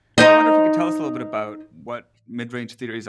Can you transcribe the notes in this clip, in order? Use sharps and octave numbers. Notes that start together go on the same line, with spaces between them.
D#4 C5 D#5